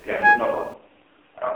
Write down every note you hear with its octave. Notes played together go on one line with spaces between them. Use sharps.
G#5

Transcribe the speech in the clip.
Dianggap nopo.